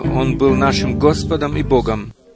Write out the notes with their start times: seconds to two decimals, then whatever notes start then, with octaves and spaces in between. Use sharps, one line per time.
0.04 G1 C#3 E3
0.47 F#1 D2 G3
1.52 G1